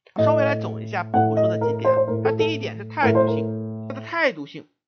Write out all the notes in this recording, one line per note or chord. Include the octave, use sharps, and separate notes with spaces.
A2 D#5
A2 F#5
D#5
A#4
C5
C5
A2 A#4
A4
A4
A2 A#4
C5
A#4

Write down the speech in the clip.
稍微来总一下布布说的几点，他第一点是态度性，他的态度性。